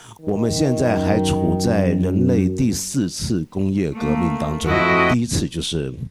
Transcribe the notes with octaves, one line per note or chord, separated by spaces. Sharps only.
D#3
F#2
A3 A#3
F2 E4 F#4 D#5